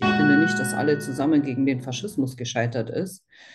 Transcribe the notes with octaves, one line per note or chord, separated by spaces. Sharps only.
A#2 G#3 F#4 F#6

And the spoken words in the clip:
Ich finde nicht, dass alle zusammen gegen den Faschismus gescheitert ist,